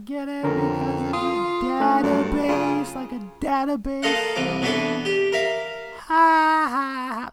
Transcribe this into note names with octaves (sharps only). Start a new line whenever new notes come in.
F2 D3 C#4 A#4
F4 D#6
A3 D4 F#6
G2 F#3 A3
C#3 F4 G#4
A#3 F4 A4 D#5 F5 F#5
C2 E3 D6
B2 E3 B3 D4 A4
G4
A#4 E5 F5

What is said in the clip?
Get it? Because it's a database, like a database. Ha ha!